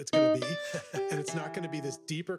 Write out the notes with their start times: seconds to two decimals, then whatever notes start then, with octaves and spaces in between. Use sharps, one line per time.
0.13 D#4
0.42 D5
0.95 G4
1.28 E3